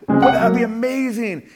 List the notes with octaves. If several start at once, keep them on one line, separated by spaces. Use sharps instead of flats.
C#3 G#3 C4
C3 F#5
F#3 A#3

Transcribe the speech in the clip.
that would be amazing.